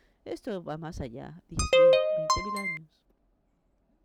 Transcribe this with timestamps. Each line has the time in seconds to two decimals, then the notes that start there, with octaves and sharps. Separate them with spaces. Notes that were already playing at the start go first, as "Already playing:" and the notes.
1.59 D#6
1.73 C5
1.93 D#5
2.30 C6
2.56 C7